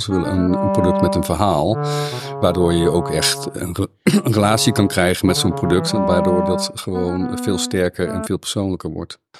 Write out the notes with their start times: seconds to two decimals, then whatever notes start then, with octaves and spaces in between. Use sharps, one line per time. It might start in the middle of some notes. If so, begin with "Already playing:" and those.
0.10 C#4
0.23 D4
0.36 A3
0.49 G3
1.67 D3
2.11 B2
2.20 C#3
4.31 C#3
5.26 C#3
5.35 D3
5.49 C#3
5.62 C#3
5.75 E3
5.88 G3
6.94 B3
7.06 C#4
7.18 B3
7.98 A3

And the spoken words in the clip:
Ze willen een, een product met een verhaal. Waardoor je ook echt een, een relatie kan krijgen met zo'n product. En waardoor dat gewoon veel sterker en veel persoonlijker wordt.